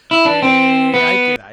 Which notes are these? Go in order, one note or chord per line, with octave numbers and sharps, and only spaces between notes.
E4
D4
C4
B3